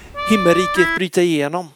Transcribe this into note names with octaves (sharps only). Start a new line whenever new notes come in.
D5
E4